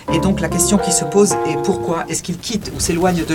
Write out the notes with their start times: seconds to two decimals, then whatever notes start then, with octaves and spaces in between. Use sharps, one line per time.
0.08 D2 C#3 D4 C5 B5
0.25 C#2
0.48 C2 F4
0.78 A#4 B4 F5 G5
1.31 F4 A#4 G#5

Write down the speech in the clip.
Et donc la question qui se pose est pourquoi est-ce qu'ils quittent ou s'éloignent de